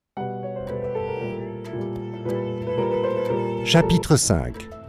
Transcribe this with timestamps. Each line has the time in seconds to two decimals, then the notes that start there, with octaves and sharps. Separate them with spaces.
0.17 B2 G3 F#5
0.43 C#5
0.56 C5
0.69 B2 G3 B4
0.82 B4
0.95 A4
1.08 A#4
1.21 A#2 G3 A#4
1.73 A#2 G3
2.25 A#2 G3 B4
2.67 B4
2.77 A#2 G3 A#4
2.91 B4
3.03 C5
3.17 B4
3.29 A#2 G3 A#4
3.73 A#4
3.82 A#2 G3 A4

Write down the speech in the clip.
Chapitre 5